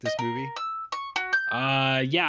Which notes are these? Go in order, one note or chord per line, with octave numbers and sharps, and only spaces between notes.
D#5
A#4
E6
C#6
F#4
G6